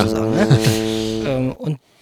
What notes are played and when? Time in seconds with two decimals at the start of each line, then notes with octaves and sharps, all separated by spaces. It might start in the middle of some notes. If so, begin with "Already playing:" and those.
Already playing: A2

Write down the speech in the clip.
sozusagen. Ne? ähm, und